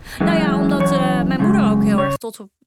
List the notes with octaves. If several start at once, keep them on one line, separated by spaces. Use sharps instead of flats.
F#2 E3 G#3
F#2 E3 C#5
F#2 C#3 G#3
C#3 C#5